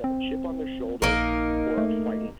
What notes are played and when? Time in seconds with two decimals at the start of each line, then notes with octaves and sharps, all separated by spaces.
0.04 C4
1.02 A#1 A#3 D#4 A#4
1.78 A3